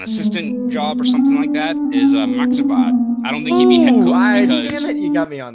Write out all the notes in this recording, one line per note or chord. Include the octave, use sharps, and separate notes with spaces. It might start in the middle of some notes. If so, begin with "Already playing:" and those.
A3
G#3
B3
A#3
G#3
B3
C4
C#4
C#4
D4
C4
C#4
B3
D4
C#4
C4
B3
A#3
B3
B3
B3
D4
D#4
D4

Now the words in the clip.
assistant job or something like that, is uh, Marc Savard. I don't think he'd be head coach I, because damn it, you got me on